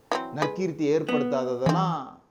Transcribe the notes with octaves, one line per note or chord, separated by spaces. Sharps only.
E3 F#3 C4
G#3 B4
B3
E3 G#3 C4